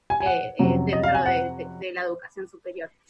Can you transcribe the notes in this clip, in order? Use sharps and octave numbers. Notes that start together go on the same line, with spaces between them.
G#5
G#5
F#5
F2 C3 F#3 C#4
D#5
F5
G#5
F#5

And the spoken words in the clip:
eh, eh, dentro de, la educación superior.